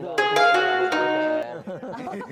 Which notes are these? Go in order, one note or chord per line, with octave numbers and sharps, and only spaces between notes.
G#4
F5
F#4
D#4